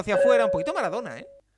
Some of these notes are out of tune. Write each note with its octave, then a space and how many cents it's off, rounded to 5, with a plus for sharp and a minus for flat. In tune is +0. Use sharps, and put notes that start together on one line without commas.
C#5 +5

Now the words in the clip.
hacia afuera, un poquito Maradona, ¿eh?